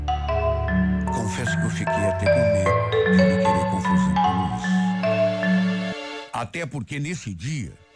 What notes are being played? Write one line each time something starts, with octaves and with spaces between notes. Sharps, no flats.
F#5
G#2 E5
F#3
F#2
E3
F#2 E5
E3 D5
A2 B4
A4
F#3
C#5
A2 A5
F#3 B5
G#5
A2 F#5
F#3
A2 E5
F#3